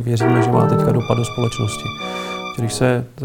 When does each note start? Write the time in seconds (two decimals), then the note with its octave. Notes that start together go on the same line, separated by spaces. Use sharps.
0.20 E4 F#4 G4 A#4
0.53 D#3 G3 A4
1.00 G#2 D#3 G#3 D6
1.53 D2
1.99 F#3 B3 D#4
2.56 C2 G#2